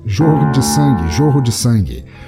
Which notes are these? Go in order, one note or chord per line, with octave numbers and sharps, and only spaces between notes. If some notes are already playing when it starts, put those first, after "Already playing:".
D2